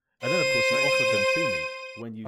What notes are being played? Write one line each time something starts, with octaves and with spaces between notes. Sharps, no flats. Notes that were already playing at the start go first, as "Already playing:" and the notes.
C5 D#7